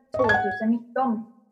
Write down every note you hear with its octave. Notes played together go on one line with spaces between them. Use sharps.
D#5
C#6
A5
G#6
F#5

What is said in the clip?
2019